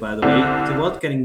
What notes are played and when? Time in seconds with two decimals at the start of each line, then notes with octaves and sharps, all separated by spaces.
0.22 C2 D3 C4 D4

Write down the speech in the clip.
by the way, the world getting